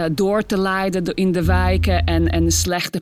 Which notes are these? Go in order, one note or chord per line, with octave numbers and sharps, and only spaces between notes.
A1 E2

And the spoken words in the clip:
door te leiden in de wijken. En, en slechte